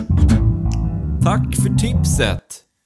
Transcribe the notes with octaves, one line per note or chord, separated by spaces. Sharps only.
F2 C3 G3
A1
G2 E3
A1
G2 E3
D2
C3 G3 B3
D2
C3 G3 B3
F1
E2 D3 F3
F1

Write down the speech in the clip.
Tack för tipset!